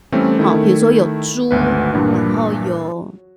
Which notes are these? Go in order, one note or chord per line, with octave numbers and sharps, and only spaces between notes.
E3 G3 A3 C4 C#4
D#3 A3 E4
G#1 D2 B4
G2 A#2 E3 D4